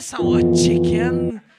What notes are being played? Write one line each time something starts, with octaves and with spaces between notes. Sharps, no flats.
F2 E3 B3 F4
E3 B3 F4